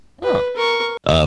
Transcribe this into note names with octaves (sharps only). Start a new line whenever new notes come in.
B4
A#4 C#6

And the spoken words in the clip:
Oh. uh,